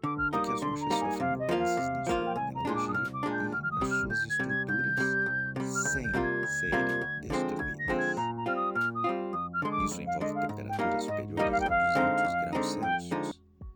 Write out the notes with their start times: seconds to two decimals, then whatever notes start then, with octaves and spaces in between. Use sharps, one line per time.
0.04 D3 D6
0.18 F6
0.33 G3 A#3 D#4 D#6
0.47 D6
0.61 D3 C6
0.81 A#5
0.90 G3 A#3 D#4
1.01 G#5
1.20 C3 F5
1.40 D#5
1.49 F3 A#3 F4
1.58 F5
1.77 C3
2.07 F3 A#3 F4
2.27 G5
2.36 C2 G#5
2.55 A#5
2.65 A#2 G#3 D4 C6
2.75 D6
2.88 D#6
2.94 C2 F6
3.13 D6
3.23 A#2 G#3 D4
3.33 G6
3.52 D2 F6
3.63 F6
3.71 D#6
3.81 C3 G3
3.91 F6
4.10 D2 G6
4.30 G#6
4.39 C3 G3
4.49 G#6
4.68 C2 G6
4.98 C3 G3
5.26 C2
5.56 C3 G3
5.75 F6
5.84 D2 G6
6.04 G6
6.14 C3 G3 A#3 F4
6.23 G#6
6.43 D2
6.72 C3 G3 A#3 F4
7.01 D2
7.30 D3 F3 G#3 C4
7.59 D2 G#6
7.79 A#6
7.88 D3 F3 G#3 C4
7.98 G#6
8.17 A#2 A#5
8.37 A#5
8.46 G3 C4 F4 F6
8.56 D#6
8.75 A#2 F6
8.95 D#6
9.04 G3 C4 F4
9.33 F2 D#6
9.53 F6
9.62 D3 G#3 C6
9.72 D6
9.91 F2
10.07 F5
10.20 D3 G#3 D#5
10.35 F5
10.49 G#2
10.69 G5
10.79 G3 A#3 D#4 F5
11.08 G#2 D#5
11.37 G3 A#3 D#4 D#5
11.52 F5
11.60 G5
11.66 F2 F5
11.95 D3 G#3 C4 D#4
12.25 F2
12.53 D3 G#3 C4 D#4
12.82 F2 G5
13.11 D3 F3 G#3 D#4